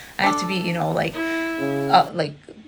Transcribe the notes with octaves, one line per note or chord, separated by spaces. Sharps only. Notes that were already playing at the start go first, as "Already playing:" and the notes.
D4 A4
E4
C#3